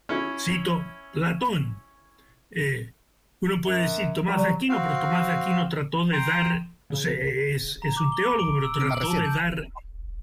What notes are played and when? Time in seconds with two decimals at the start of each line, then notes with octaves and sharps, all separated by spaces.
0.09 C#4 E4
3.63 F#2
4.28 F#3 G3
4.69 C4 F#4 F5
6.13 G5 A#5 C6
6.90 C#3
7.82 A#5
7.97 D6
8.12 G7
8.24 D6
8.39 D7
8.63 E6
8.80 D7
8.95 F#7
9.08 A5
9.25 G6